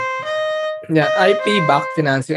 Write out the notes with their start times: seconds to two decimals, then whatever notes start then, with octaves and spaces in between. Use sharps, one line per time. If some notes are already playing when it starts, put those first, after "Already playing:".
Already playing: C5
0.25 D#5
1.01 D#5
1.41 C5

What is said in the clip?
Yeah, IP-backed financing.